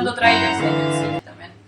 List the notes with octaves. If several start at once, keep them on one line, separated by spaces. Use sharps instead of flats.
F#2 E4 F#5 A#5 C6 G6
D3 E3 F5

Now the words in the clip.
dando trailers en el cine también.